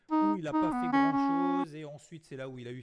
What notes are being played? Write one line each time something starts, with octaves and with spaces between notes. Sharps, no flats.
D#4
D#4
B3
C#4
C#4